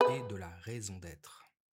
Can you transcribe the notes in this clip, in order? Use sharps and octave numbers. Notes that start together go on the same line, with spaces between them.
B4